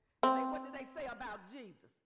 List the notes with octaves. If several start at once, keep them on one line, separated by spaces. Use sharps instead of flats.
C4